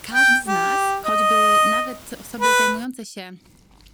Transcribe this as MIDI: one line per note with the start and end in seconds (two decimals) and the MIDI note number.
0.14 0.37 79
0.47 0.97 67
1.06 1.95 75
2.41 2.74 71